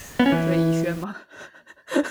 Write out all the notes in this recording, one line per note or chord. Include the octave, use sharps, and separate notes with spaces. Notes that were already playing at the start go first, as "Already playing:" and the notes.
B3
C#4
E3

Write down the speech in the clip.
追怡轩吗